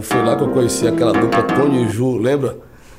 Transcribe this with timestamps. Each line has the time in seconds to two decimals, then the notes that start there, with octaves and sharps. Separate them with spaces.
0.10 G#2 G3 A#3 E4 A#4
0.45 G3 C4 F4 A#4
0.80 E3 G#3 E4
1.14 G#2 G#3 C4 F4 A#4
1.32 G2
1.49 G#2 F3 C4 E4